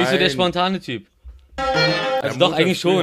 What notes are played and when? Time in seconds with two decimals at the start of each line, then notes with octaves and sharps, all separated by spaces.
1.58 C4
1.74 D#3 A#4
1.88 F3 G#3
2.03 C4